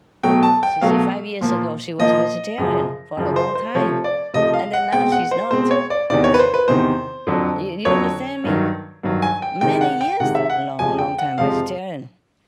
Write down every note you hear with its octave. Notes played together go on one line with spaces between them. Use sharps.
B2 F#3 A3 G5
A5
G5
B2 F#3 A3 F5
A#2 F3 A#3
A#2 F3 A#3 D#5
F#2 C#3 F3
F#2 C#3 F3
C5
C5
C3 F3 A3 C#5
D5
C3 F3 A3 D#5
F5
F#5
B2 G#3 C4 G5
F#5
C5
B2 G#3 C4 C5
C#5
D5
E2 C3 D#3 D5
C#5
B4
C5
B4
E2 C3 D#3 C5
F2 D3 F#3
F2 D3 F#3 C#5
G2 D#3 F#3
G2 D#3 F#3
G#5
G5
C3 D#3 G#3 G5
F#5
G5
C3 D#3 G#3 F#5
E5
F#5
F2 C3 F3 G#3 G#5
G5
F#5
F2 C3 F3 G#3 F5